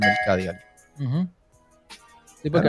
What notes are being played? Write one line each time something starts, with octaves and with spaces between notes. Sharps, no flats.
D#5 F#5 G#6 A#6 C7 F#7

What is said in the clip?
mercadear. Sí, porque